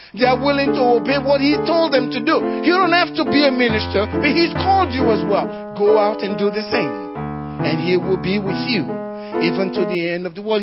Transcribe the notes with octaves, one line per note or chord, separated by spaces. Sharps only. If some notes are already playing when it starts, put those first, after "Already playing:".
D2
D3 A3 D4 G#4
D2
D3 A3 D4 G#4
D3
A3 C4 F4
D3
A3 C4 F4
F2
D3 F3 A3 E4
F2
D3 F3 A3 E4
G#3
D4 G#4 B4 D5
G#3
D4 G#4 B4 D5
D2
C3 E3 B3
D2
C3 E3 B3
G#3
B3 F4 A4
G#3